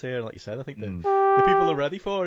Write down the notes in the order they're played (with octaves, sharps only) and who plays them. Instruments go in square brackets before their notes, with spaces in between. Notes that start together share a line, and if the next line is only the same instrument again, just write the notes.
[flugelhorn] G4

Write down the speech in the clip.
here, and like you said, I think the Mm. the people are ready for